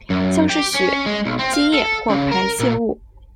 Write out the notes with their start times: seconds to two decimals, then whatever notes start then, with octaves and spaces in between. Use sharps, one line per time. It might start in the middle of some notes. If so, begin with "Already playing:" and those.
0.10 F#2
0.49 G4
0.75 C#4
1.06 G#3
1.26 B1
1.39 C4
1.54 F5
1.74 A4
2.10 C#3
2.32 A#4
2.60 A#2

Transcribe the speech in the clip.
像是血、精液或排泄物。